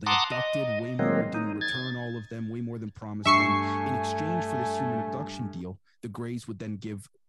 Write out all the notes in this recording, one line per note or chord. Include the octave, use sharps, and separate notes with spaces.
F#5 A5 A#5 C6 D6 D#6
D#5
D#3 F#3 G#3 A#3 C4
D#4
G#6 A6
G2 A3 E5 G#5 C#6 C7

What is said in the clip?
They abducted way more, didn't return all of them, way more than promised. And in exchange for this human abduction deal, the Greys would then give